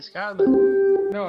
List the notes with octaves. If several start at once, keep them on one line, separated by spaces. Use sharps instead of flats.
G4
C4
G4